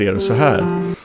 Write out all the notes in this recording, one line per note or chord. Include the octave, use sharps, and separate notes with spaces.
G3
F3
F3